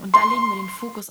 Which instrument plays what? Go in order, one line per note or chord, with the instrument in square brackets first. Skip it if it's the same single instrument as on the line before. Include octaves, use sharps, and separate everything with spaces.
[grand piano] C6